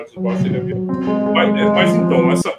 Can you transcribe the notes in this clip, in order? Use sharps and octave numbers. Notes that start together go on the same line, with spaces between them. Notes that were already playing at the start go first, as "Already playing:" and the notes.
F#3
F#3
F#3
F#3
C4
G#3
G#3
G#3
G#3
F3
C4
F3